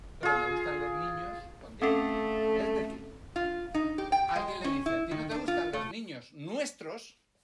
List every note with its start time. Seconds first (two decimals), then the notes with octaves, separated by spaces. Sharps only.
0.23 F4 G#4
1.82 A3 C4 C#4 A4
3.36 F4
3.74 D#4
3.98 G4
4.12 G5
4.36 G#3
4.64 C#4
4.86 E4
5.11 D#3
5.31 D4
5.48 F4
5.73 A3